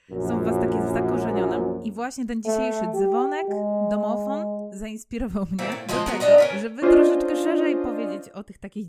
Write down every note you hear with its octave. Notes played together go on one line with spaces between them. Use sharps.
A#1 F#2
A3
G4
G#3
E3 A3 A#3 C4
A2
F3 G#3 C4 D#5
F#3 B3 A#4
D4 D5 D#5 A#5
C#4 A#4 B4
C#4 D4 F4 C5 D#5